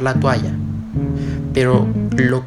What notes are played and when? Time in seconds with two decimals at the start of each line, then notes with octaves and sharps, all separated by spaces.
0.15 A1 G2 D3 A3
0.93 E1 D#2 C#3
1.73 A1 A2 G#3
1.83 A3
1.95 G#3
2.11 A#3